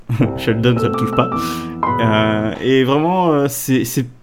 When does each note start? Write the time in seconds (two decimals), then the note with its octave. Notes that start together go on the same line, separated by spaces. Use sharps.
0.21 C2 C3 G3 C4
0.76 B2 A3 C4 E6
0.94 D6
1.13 E6
1.31 F2 E3 B3 D6
1.83 C6
1.86 E2 B2 B3 B5